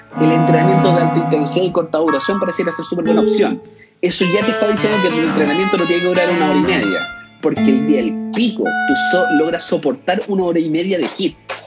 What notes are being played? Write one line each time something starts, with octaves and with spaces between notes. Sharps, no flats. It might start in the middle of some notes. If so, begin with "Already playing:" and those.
D#3 E3 B3 C#4 F5
A#5 C#6 D6 E6 G#6
A3 G#4 A4
C5
A3
D3
B4
A#3
C2
G#4
C#5
D4
F#3
F2
F5
A3 E5 F5
F#5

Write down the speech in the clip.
el entrenamiento de alta intensidad y corta duración pareciera ser súper buena opción. Eso ya te está diciendo que tu entrenamiento no tiene que durar una hora y media, porque el día del pico tú logras soportar una hora y media de hit.